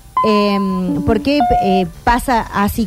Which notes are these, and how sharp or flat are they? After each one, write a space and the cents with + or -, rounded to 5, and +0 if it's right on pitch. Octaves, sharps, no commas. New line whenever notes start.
C6 -40
D4 -30
F5 +45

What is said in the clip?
eh, ¿Por qué eh, pasa así?